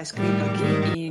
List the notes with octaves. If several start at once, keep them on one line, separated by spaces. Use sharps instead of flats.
A2 D#3 G3
G#2 D#3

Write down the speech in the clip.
escrito aquí y